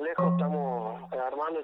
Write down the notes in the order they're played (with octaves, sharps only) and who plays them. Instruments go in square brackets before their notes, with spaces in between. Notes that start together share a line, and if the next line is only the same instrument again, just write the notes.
[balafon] F3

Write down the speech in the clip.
lejos, estamos armando